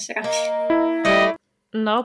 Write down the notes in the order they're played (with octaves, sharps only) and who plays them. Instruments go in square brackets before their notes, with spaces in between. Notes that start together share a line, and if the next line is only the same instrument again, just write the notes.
[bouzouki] A#3 [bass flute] D#5
[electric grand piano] E4
[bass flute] G3 [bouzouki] A3 D5 [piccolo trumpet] D#5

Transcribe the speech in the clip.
się robi. No,